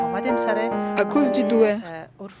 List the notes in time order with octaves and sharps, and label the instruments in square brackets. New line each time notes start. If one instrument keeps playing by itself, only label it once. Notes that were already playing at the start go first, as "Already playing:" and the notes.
Already playing: [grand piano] A#3 [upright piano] G5
[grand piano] F4 A#4 D5
G#3
D4 G4 D5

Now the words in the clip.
À cause du douai,